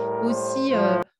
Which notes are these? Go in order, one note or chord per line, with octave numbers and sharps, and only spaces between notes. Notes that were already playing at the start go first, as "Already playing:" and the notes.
Already playing: A2 G3 A#4
C5
A2 F3 C5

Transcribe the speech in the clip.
aussi euh,